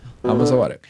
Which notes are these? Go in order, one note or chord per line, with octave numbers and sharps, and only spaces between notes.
B2
D3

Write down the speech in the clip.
Ja, men så var det.